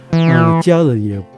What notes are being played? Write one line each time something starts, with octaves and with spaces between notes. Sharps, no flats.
E3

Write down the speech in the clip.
呃，家人也